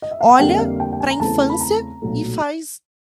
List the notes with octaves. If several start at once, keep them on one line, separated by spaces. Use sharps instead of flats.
D#5
E5
F5
F#5
F2 D3 G3 A#3 G5
E5
F5
G5
G5
G#5
A#5
E2 C#3 E3 A3 C4 A5
B5
A#5
B1 A#2 F#3 A3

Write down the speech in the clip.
olha para a infância e faz